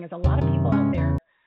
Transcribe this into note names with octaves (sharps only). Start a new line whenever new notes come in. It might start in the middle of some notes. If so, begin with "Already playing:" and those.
D#2 C3
F#2 C3 D#3
G2 C3 G#3 C#4
E2 C#3